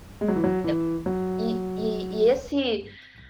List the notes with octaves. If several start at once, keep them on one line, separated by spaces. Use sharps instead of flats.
G#3
F#3
E3
F#3
E3
F#3